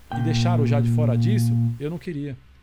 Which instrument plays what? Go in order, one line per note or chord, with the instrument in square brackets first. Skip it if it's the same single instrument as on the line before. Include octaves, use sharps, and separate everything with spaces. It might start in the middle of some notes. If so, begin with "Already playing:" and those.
[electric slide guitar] A#2 G5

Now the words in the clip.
e deixar o já de fora disso, eu não queria.